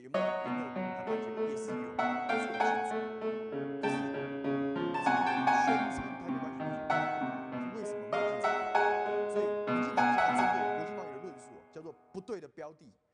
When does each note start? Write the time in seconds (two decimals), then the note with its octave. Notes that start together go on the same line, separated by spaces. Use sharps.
0.14 F#3 C#5 D#5
0.45 B2
0.76 F#3
1.07 A3
1.37 A3
1.68 B2
1.98 B2 E5 F#5
2.29 A3 F5 G5
2.54 G5
2.60 A3 F#5 G#5
2.91 A3
3.21 A3
3.52 C#3
3.83 C#3 G5 A5
4.14 C#3
4.44 C#3
4.76 F3
4.94 A5
5.06 C3 F#5 G#5
5.17 G#5
5.26 G5 A5
5.37 C3
5.47 F#5 G#5
5.67 C3 F5 G5
5.98 C3
6.29 C3
6.60 D#3
6.90 D#3 E5 F#5
7.21 C3
7.52 B2
7.82 G#3
8.13 G#3 D#5 F5
8.44 G#3 E5 F#5
8.74 G#3 F#5 G#5
9.06 G#3
9.36 G#3
9.67 B2
9.97 B2 F#5 G#5
10.18 E5 F#5
10.28 B2
10.38 F#5 G#5
10.59 G#3